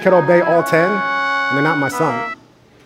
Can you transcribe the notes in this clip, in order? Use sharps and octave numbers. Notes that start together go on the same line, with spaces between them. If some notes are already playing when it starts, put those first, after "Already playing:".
Already playing: G#5
D#4
D#4
E4
B3
C#4 F#5
B3 E5
A#3